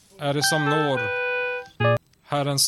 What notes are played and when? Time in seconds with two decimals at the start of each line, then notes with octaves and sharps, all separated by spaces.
0.41 G5 G6
0.66 A4
0.97 B4
1.80 A#2 G#4 D5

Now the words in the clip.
är det som når Herrens